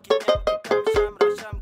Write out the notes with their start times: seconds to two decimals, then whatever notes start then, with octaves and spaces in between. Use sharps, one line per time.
0.10 A4 C#5
0.28 C5 D#5
0.47 C5 D#5
0.71 G#4 C5
0.87 A4
0.96 G#4 C5
1.21 G#4 C5